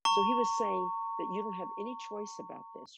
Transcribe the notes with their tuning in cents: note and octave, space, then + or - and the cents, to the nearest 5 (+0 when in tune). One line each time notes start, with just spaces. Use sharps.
A#5 -40 C#6 +5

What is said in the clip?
So he was saying that you don't have any choice about this.